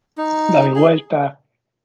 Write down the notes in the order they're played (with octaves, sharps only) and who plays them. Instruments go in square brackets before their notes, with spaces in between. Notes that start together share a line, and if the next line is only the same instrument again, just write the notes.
[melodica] D#4
G#4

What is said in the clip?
David Vuelta.